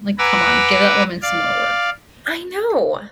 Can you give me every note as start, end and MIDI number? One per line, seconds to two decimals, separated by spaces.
0.18 1.03 71
0.18 1.03 78
0.18 1.03 80
0.18 1.03 82
0.18 1.03 86
0.18 1.03 88
1.22 1.90 74
1.22 1.90 77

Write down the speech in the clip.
Like, come on, give that woman some more work. I know.